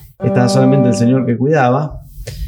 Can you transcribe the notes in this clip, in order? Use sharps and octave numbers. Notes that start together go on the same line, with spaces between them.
G3